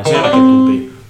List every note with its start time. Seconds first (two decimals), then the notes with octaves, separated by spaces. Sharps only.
0.06 D#3
0.15 E4
0.24 D4
0.33 C4